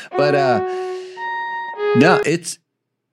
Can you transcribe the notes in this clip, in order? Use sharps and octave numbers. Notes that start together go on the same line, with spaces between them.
F#4
A#5
G#4